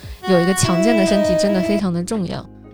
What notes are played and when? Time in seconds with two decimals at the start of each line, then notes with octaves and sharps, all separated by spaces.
0.23 F#4
0.64 E4
1.07 D#4
1.49 E4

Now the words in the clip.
有一个强健的身体真的非常的重要。